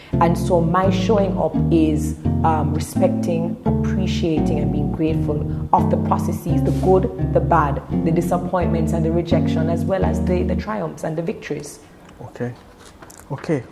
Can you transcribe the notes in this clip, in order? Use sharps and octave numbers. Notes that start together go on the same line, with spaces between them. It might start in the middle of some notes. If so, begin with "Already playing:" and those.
C#2 C3 F3 A3
A1 A2 F#3
D#2 D#3 A#3 C#4
F2 C3 D#3 A#3
A2 A3 C4
D#2 C#3 A3
A#1 A2 F#3 C4
F1 D#2 D#3
F#2 D#3 A3
C#2 C#3 A3 C4
C#2 C3 D#3
F#1 F#2 F3 C4
D#2 D#3 A3
F#2 D#3 A#3 C#4
D#2 D#3 F#3 A#3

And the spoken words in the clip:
And so my showing up is um, respecting, appreciating, and being grateful of the processes the good, the bad, the disappointments, and the rejection, as well as the, the triumphs and the victories. Okay. Okay.